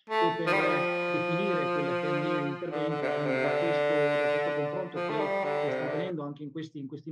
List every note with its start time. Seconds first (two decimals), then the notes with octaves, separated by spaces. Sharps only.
0.09 A3
0.46 F3
0.53 G3
0.61 F3
2.70 D3
2.89 D3
3.02 C3
3.08 D3
3.26 C3
3.45 D3
4.94 F3
5.09 A3
5.19 G3
5.44 D3
5.69 C3
5.88 D3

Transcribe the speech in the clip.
e per eh, definire quella che è una linea di interventi. Quindi da questo, da questo confronto che eh, sta avvenendo anche in questi, in questi